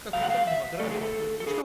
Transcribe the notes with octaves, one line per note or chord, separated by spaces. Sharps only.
C#3 F#3 A3 F5
F#5
F5
E5
C#3 F#3 A3 A4
G#4
A4
A4
D3 G#4